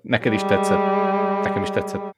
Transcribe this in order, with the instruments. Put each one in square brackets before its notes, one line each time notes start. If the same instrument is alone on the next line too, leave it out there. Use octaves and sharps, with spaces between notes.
[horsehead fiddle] G3 G#3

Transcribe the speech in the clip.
neked is tetszett, nekem is tetszett.